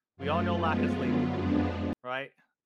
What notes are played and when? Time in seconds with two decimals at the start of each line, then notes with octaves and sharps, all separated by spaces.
0.17 F#2 F3 A3 F4
0.56 F#2 F3 G#3 B3 F4
0.95 F#2 D3 F#3 B3 F4
1.34 F2 F3 G#3 B3 D4